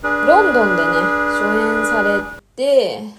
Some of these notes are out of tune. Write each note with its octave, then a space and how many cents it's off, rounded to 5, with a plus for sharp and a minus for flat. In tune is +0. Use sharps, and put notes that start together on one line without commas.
D4 +0 G#4 +0 B4 -30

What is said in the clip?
ロンドンでね、初演されて、